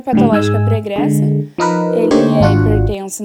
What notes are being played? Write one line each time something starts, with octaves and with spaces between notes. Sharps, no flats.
A2 D3 G3
G#2 G#3 G#5 E6
D3 G#3
F3 D#4 A#4 B4
D3 A#3 D#4 G4 C5 C#5
G#1 D4 F4 F#4 F#5